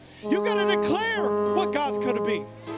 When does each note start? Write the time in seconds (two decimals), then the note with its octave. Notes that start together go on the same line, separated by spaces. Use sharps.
0.25 G#3
1.16 G#3
1.87 G#3